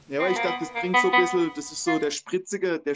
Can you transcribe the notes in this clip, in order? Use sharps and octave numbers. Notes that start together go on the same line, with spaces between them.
C4
B3
A#3
B3
A#3
B3
B3
F4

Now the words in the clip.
Ja, aber ich dachte, das bringt so ein bisschen, das ist so der spritzige, der